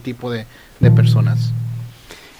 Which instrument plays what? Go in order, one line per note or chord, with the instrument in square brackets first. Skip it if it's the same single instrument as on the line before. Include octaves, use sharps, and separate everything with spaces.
[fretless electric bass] A#2 D#3 F3